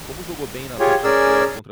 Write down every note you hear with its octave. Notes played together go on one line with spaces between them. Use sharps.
F4 G4 G#4 C#5
C#4 G#4 A#4 D5 E6